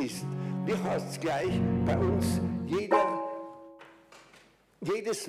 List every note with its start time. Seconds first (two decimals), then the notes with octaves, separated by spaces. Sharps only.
0.14 C#3 F#3
1.44 F#1 F#2 B2 F3 F#3 A#3
2.91 E4 C#5 G#5 C6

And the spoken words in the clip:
ist. Wie heißt es gleich bei uns, jeder, jedes